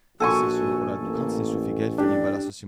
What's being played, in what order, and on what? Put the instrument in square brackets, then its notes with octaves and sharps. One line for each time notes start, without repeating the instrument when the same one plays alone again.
[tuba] A#1 [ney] F#4 [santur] A4 G#5 C#6
[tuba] A1 [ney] A#3
[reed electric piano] D4 G4 [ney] D5